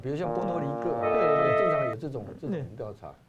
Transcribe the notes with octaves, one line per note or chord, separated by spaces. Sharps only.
A#2
A4 D#5 E5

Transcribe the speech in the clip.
比如像波多黎各哈，他们经常有这种这种调查，